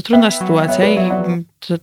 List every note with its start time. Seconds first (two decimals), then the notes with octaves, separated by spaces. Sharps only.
0.13 B3 E5 G5
0.41 F#3
0.68 B3 C#5 E5
0.82 B4 D5
0.96 F#3 C#5 E5
1.10 D5 F#5